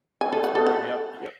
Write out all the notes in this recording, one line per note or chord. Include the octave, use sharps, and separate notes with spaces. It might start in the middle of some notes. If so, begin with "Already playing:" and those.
G#5
A4
F#5
A4
F#5